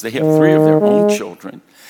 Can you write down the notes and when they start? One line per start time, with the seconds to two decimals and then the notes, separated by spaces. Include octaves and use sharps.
0.20 D#3
0.81 G#3